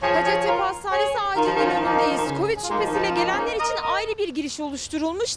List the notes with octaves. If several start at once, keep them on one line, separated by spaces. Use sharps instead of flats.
F3 G#4 C#5
G#4 C#5
C#5
F4 A#4
G#4 C#5
D#3 F4 A#4
F3
D#3 C#4 F4
F3
D#3
F3 A#3 D#4
D#3
F3
D#3
C#3
G#4
F4
G#3 A#3 D#4
F3
D#3
F3 A#3 D#4
F4
A#3 D#4
C#4
A#3 D#4
A#4 D#5
A#4 D#5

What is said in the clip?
Hacettepe Hastanesi acilinin önündeyiz. Covid şüphesiyle gelenler için ayrı bir giriş oluşturulmuş.